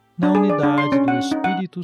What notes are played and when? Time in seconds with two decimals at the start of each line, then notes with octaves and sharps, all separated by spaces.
0.23 D4
0.35 G#4
0.49 D5
0.63 D4
0.78 C6
0.92 C#4
1.08 F#5
1.31 D#4
1.44 F#5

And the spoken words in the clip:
na unidade do Espírito